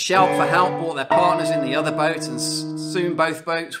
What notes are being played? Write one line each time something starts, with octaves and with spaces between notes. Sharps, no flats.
D3 B3 D4 C#5 G5
D#3 E4 E5 A#5